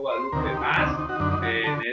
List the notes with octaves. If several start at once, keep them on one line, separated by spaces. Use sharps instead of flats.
C5
D2 C3 D#3 A#4
G4
D#4
F#4
D2 C3 D#3 D#4
D4
D#4
F#4
D#4
F#2 D3 D4
D#4
F#4
D3 A4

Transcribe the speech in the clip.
Guadalupe más, en